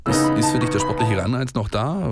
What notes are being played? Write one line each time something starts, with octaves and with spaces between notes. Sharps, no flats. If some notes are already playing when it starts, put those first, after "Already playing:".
C#3 E3 B3 D#4 E6
B5
A5
C#6
B5
A5